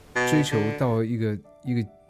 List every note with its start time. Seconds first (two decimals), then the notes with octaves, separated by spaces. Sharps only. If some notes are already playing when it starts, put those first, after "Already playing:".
0.16 B2
0.51 D3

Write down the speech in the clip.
追求到一个一个